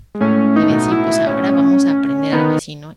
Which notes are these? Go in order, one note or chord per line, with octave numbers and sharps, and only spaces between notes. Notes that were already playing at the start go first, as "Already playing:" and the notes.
G#3
A2 A3 C#4
B3 D#4
A3
B2 B3
E4
C#4
D#3 B3 D#4